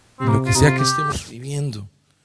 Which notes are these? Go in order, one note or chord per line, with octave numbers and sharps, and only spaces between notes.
C3 C4
A#3
F4
C3 D#4
F4
G4